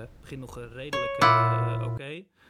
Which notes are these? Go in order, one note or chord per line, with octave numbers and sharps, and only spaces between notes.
C#5
A#2 E4 F4 F#5